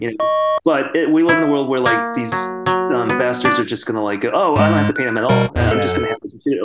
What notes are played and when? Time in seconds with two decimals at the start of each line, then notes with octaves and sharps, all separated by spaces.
0.20 D#5 C#6
1.29 E4
1.86 A#3
2.32 F#3
2.66 F#3
3.09 B3
3.45 D4
4.56 G#2 G#3
4.96 F#6
5.29 B2 G3 A#4
5.56 E2 A2
5.71 A4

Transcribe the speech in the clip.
You know? But it, we live in a world where like these um, bastards are just gonna like, oh, I don't have to pay them at all. I'm just gonna have to.